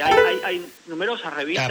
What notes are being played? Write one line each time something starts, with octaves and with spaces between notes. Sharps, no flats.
G5
A4
B4